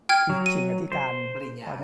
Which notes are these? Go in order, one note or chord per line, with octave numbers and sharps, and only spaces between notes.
G5 F6 G#6
F#3
D#7
C5